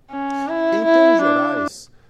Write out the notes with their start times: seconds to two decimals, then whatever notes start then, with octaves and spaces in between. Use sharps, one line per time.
0.11 C#4
0.48 E4
0.85 E4
1.22 D4